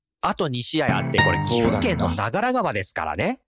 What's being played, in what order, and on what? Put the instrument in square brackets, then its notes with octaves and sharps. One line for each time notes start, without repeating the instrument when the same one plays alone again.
[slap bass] C3 E3 A3
[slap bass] G2 D3 D#3 [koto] A#5
[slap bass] E2 A3 B3